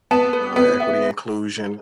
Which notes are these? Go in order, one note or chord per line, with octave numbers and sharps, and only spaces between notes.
B3 A5
B4
B3 B4
E5